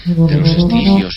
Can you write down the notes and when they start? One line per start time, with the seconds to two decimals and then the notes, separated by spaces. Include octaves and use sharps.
0.05 F3
0.15 E3
0.29 D3
0.41 E3
0.55 F3
0.70 A#3
0.83 G3